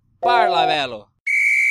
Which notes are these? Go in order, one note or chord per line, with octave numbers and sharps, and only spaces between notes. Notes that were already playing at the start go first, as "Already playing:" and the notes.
F#4 C5 F5
F#5
F5
F#5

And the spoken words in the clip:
Parla, Belo!